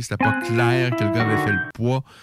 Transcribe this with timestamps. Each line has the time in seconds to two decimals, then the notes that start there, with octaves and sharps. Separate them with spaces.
0.21 C4 G#5 F#6
0.42 F4
0.92 E4
1.20 D3 D#3 A3 A#3 F#4
1.49 G6